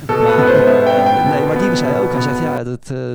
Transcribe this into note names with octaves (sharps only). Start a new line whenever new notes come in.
B2 A4
B4
B3
C5
B2 E5
G5
B3
G5
B2
B3
B2
B3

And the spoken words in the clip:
Maar uh, nee, maar die zei ook. Hij zegt, ja, dat, uh,